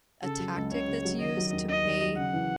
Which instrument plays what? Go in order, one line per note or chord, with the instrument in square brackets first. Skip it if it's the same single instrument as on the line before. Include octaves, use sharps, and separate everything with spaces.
[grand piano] C#3 [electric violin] A4
[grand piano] F#3
C#2
[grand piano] C#2 [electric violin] C#5
[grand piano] C#3
F#3
[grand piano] D#3 [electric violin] D#5
[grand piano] F#3
D#2
[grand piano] D#2 [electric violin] D#5
[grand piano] D#3
F#3
[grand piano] C#3 [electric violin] F#5
[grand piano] E3